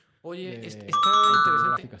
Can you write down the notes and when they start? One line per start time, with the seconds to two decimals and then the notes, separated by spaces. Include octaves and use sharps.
0.93 D6
1.03 E6
1.13 D6
1.24 E6
1.34 F#6